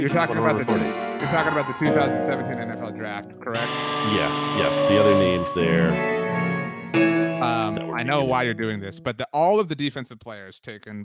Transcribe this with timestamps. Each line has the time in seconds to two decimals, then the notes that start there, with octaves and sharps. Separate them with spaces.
0.08 A#2 F4 D#7
0.67 G3 A3 A#3 F4 F#4
1.19 F1 C#2
1.38 G#5 A#5 C6 F6
1.85 G#2 B2 F#3 A#3 D#4
3.55 B2 D3
4.55 C#5
5.58 D3 F3 F#3 A#3 B3 C#5
5.88 F#4 A4 C#5 D#5 E5
6.27 A2 C#3 F3 A#3 A#4 C#5
6.94 E3 C#5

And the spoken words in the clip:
You're talking about recording. The, you're talking about the 2017 NFL draft, correct? Yeah. Yes. The other names there um, I know why you're doing this, but the, all of the defensive players taken